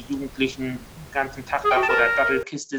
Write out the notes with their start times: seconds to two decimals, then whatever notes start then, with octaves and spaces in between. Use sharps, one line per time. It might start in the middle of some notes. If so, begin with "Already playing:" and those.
1.65 G#4
1.71 G5
1.77 F#4
1.83 A5
1.89 A#4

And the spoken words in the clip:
Jugendlichen den ganzen Tag da vor der Dattelkiste